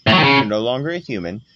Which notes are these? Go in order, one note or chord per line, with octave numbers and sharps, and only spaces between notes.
A2
F#3
D#3
C#3